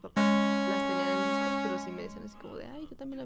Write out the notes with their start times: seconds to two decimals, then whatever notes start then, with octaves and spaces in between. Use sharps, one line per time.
0.17 G#3 C#4